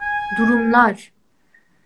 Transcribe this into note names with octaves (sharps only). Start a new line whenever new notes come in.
G#5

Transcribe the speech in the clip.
durumlar,